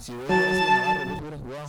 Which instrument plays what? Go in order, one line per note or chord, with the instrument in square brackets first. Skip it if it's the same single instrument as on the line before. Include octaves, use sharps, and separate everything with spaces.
[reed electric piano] F#3 [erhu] A5